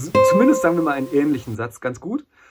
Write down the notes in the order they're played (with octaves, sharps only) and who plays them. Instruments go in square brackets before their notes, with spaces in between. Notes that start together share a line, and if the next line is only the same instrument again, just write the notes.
[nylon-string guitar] C5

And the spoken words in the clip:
zumindest, sagen wir mal, einen ähnlichen Satz ganz gut,